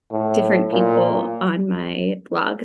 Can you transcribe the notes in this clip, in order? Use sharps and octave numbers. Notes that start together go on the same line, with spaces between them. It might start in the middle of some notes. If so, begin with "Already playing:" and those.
A2
A#2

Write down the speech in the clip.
different people on my blog.